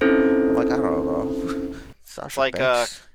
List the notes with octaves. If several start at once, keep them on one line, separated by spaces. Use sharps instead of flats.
C4 C#4 D#4 E4 A4 C5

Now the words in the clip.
I'm like, I don't know. Sasha like, uh, Banks.